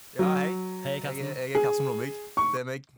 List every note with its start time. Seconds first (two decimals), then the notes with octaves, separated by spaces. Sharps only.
0.19 F#3
1.55 G#4
2.37 C#6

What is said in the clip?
Ja, hei. Hei, Jeg Karsten. jeg er Karsten Blomvik. Det er meg.